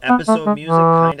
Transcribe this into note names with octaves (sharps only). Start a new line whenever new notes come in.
B3
A3
G#3
E3